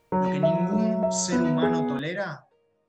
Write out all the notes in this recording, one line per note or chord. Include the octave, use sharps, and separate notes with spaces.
F#3
E5
F#3
E5
B3
G#4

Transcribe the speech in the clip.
lo que ningún ser humano tolera